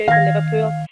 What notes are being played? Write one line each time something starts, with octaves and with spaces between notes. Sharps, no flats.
D#3 F5 G#6 A#6